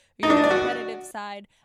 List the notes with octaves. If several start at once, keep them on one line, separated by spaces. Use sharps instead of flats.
D#4
D4
D#5
D5
F#4